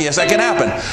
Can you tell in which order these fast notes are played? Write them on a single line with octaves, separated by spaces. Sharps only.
E5 G4 F4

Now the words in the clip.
Yes, that can happen.